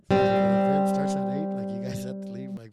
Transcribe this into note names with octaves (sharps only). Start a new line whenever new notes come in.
G3 C4